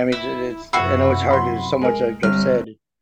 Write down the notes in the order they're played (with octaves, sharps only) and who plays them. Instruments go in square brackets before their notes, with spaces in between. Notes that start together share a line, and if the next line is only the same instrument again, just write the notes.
[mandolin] E4
[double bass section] F#2 C3 [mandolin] E4 F#4 [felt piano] B5 E6 C7
[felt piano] B5 C6
G#3 A#4
[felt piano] G1 [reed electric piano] G3 [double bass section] C4 [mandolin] F6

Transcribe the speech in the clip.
I mean, it's. I know it's hard. There's so much I've, I've said.